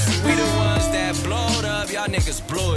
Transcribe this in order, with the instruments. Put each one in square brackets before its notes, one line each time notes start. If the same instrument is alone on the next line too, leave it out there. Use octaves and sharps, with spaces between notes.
[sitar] D4 E4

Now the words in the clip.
See, we the ones that blowed up, y'all niggas blew